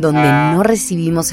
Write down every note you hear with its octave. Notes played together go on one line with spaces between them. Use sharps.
B2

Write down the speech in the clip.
donde no recibimos